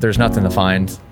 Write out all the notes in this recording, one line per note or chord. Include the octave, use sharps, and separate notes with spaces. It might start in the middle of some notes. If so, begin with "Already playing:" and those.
F#2 A#2